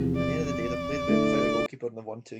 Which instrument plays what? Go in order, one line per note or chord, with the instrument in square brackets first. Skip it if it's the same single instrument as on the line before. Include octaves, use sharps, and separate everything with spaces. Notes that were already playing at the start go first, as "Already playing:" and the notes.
Already playing: [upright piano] E2 C3 F3
[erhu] D5
D5
[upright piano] D3 A3 E4